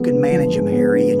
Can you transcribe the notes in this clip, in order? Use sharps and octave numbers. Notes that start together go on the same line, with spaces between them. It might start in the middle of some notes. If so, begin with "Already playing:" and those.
Already playing: F3 G#3 B3
D3
F3
G#3
B3
D3